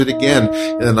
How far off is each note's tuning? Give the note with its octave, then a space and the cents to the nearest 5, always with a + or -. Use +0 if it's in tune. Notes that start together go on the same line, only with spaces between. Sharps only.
D#4 +40